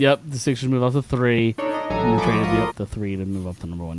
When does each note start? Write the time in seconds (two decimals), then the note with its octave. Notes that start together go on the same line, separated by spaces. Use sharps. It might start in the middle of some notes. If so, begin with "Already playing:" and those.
1.58 D4 D#4 A4 C#5
1.74 D#5
1.90 A1 F#3 A4 G#5 A#5
2.18 F3 D#5 B5 C#6 D6
2.43 A#1 F4 A#4 D#5 D#6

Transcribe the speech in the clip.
Yep. The Sixers moved up to three, and then traded the up to three to move up to number one.